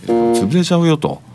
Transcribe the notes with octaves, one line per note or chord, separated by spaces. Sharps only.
A#2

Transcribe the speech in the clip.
潰れちゃうよと。